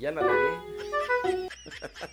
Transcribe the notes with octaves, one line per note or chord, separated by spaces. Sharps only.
F#4 D5
G#4 B4
D5
B4
F#4